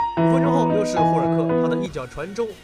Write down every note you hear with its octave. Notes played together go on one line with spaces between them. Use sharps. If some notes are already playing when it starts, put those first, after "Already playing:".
Already playing: A#5
E3
B3
D#4
E3 G#5
E3
B3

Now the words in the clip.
五分钟后，又是霍尔克他的一脚传中，